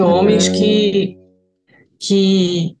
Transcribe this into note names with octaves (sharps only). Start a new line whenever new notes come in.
F#2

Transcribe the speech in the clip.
uhum. homens que, que,